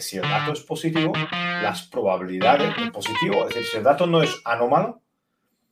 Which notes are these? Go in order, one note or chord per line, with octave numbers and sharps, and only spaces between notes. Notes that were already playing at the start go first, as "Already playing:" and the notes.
D3
D#3
D#3
F3
F#3
G#3
A#3
A#4
B4
A#4
A#4
F#4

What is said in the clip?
si el dato es positivo, las probabilidades de positivo, es decir, si el dato no es anómalo,